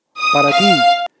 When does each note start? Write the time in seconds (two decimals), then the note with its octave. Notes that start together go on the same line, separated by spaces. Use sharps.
0.19 D#6
0.51 F5